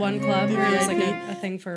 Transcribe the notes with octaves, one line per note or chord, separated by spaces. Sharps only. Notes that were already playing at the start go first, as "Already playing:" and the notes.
Already playing: C#3 G#3 C4
C#5
G4
F4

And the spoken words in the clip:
one club The or it was like a, a thing for?